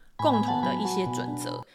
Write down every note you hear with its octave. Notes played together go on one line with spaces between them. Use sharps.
A2 G#5 B5
G#5 B5
B3
F#5 A5
F#3 G#5 B5
F#4
B2
D4